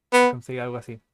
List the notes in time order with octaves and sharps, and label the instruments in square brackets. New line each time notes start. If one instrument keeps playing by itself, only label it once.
[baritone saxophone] B3